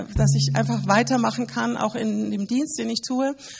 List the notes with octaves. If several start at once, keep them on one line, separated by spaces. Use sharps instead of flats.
C#3 A#3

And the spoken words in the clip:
äh, dass ich einfach weitermachen kann, auch in dem Dienst, den ich tue.